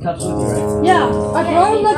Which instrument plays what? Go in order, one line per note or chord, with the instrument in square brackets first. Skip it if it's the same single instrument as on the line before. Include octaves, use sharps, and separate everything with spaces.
[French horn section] G#2 [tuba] C#3